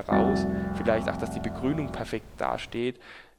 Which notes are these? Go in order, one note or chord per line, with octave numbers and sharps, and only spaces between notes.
F1 C2 F#4 A6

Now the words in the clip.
raus, vielleicht auch, dass die Begrünung perfekt dasteht.